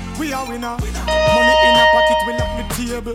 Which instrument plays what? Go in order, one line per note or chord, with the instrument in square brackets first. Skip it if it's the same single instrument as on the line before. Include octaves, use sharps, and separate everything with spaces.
[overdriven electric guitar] D#5 [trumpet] A#5